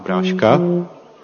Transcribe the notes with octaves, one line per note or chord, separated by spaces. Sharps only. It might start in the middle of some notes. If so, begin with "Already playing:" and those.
F#3
F3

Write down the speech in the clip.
Bráška?